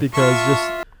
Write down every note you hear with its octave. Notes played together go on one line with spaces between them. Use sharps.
F4 E5 A5 C#6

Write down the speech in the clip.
because just